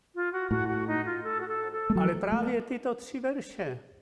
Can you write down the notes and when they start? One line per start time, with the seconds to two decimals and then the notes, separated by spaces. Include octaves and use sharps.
0.15 F4
0.33 F#4
0.51 A2 F#4
0.68 F#4
0.88 D#4
1.06 F4
1.24 A4
1.41 F#4
1.48 A4
1.72 A4
1.90 A3
1.96 F#3 A4
2.32 A3
2.39 A#4